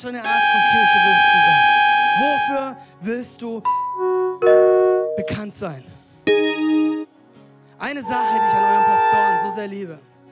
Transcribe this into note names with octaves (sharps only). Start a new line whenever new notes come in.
G5 G#5
B5
F#4
F#4 A#4 D#5
D#4 G#4
G#4 A#4 G5 A5